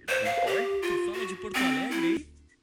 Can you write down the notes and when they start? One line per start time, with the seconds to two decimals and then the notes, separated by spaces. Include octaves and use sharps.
0.09 C5
0.25 F5
0.47 G4
0.82 F4
1.13 F#4
1.55 C4
1.91 E4